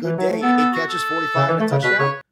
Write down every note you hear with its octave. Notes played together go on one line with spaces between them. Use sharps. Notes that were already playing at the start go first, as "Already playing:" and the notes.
E3
F#3
A3
B3 A4
A4
F#4
A4
C#3
E3
A3
C#3
B2 B4
C#3 C#5